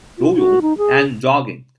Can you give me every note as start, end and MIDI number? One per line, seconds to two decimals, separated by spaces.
0.18 0.31 65
0.36 0.60 66
0.62 0.77 63
0.78 1.03 68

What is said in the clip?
游泳，and jogging